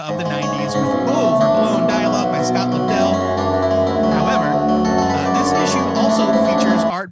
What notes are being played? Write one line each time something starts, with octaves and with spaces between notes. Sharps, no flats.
G#2
G#3
G#3 C#5
G#2
G#2 C#4
B1
E3
A3
A2 D4
B1
E3
B1 E4
F#3
B1
B2
B1
F#3
F#2 E4
G#3
C#4
F#2
E3 D4
F#2
E4
G#3
D2 E4
F#3
G#4
A3
D3
D2
F#3
F#2 A4
G#3 A4
B4
F#2
D5
D3 C#5
D5
F#2 A4
B4
G#3 C#5
A1
E4
G#3
D4
A1 E4
G#2 E4
D4
A1
D4
G#3 E4